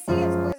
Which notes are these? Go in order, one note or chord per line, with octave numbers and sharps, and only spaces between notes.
F#2 F3 G#3 F4